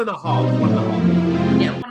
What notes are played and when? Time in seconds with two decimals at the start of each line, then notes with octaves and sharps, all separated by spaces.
0.23 B2 G3 C4 D#4
0.57 A2 F#3 A3 E4
0.92 F2 C3 F3 A#3
1.27 F2 C3 F3 G#3 C4 F4